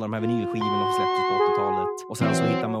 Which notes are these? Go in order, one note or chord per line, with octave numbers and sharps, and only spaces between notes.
F4
F#4 C6
G#4
E3 F#3 C4 C5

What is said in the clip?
de här vinylskivorna som släpptes på 80-talet. Och sen så hittar man